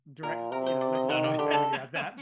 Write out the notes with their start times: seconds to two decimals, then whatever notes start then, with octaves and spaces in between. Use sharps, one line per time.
0.23 A#2 A#4
0.51 C3 A#4
0.66 C5
0.81 D5
0.95 D#5
1.10 D#3 F#5
1.24 G4
1.39 D3 G4
1.53 A4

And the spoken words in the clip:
direct, you know, less No, no. about that.